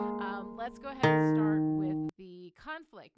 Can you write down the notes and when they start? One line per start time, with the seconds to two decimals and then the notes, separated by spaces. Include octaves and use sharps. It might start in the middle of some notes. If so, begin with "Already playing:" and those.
Already playing: G#3 A#3
1.03 D#3